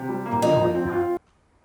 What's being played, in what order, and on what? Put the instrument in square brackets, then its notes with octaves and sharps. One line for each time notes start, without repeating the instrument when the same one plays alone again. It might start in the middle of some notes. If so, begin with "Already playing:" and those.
Already playing: [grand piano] C3
G3
A#3
[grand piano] F3 [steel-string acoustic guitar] D#4
[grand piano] F3
C4
F4